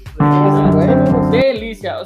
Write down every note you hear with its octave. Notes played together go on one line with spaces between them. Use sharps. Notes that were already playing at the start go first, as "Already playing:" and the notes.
D3
G3
F#2
C4
D3